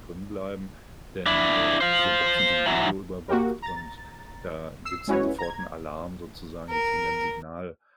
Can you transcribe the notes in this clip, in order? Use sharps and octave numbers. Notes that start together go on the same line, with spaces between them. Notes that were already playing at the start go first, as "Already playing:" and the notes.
D4 E4
C5 F5
E3 F#3
A#3 F#4 G4 A#4
A#5 A6
E6 C7
G#3 C#4 E4 F#4 B4 C#5
A#5 G#6
A#4